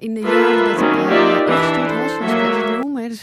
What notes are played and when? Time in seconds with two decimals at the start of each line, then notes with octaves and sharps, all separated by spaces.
0.24 A#3 F4 A4 B4 E5
0.77 D#3 F#3 A#3 C4 C#4
1.08 A#3 D#4 F4 G4 D5 E5
1.48 E3 D4 E5
1.85 A4 C5
2.23 F#3 A#3 E5